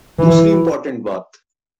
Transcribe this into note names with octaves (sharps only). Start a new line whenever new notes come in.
E3